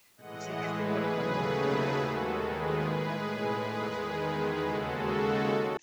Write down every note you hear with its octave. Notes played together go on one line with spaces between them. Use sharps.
A2 E3 G#3 D#5 F#5
G#4 B4
D#2 C#3 F#3 A3
D#2 D#3 G#3 F#4 A4
G#4 B4
A2 G#3
E2 D#3 G#3
D#2 C#3 G#3 F#4 A4